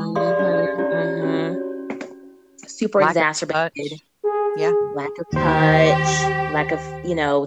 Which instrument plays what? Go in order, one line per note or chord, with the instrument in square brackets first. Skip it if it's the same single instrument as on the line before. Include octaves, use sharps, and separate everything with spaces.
[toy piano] G4 G#4 D5 F5 C6 D#6
C#4 D4 D5
C#4 E4 F4 G4 C#5 D5
C#4 F#4 C#5
[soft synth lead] G#4
[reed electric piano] D#2 C5 [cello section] G4